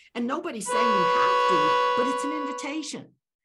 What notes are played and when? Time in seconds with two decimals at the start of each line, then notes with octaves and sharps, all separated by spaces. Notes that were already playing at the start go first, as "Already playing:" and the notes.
0.69 B4 C#5